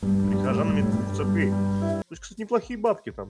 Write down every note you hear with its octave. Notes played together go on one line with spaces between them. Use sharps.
G2 G3
G2
G3
A2
G3
G2
A2
G2 G3
G3
G3
E4